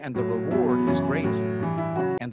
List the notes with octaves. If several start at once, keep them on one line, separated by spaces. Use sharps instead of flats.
A2 F#3
E2 B2 F#3 E4
B3
F#2 C#3 E3 C#4
A2 F#3
G2 E3
E4
C#3 F#3 F#4